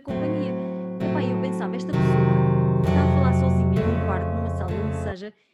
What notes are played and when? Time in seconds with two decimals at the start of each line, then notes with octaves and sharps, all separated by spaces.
0.08 A2 F#3 A3 C4
1.00 A2 F#3 A3 C4
1.93 F2 C3 D#3 F#3
2.84 F2 C3 D#3 F#3
3.76 F2 C#3 A3
4.68 F2 C#3 A3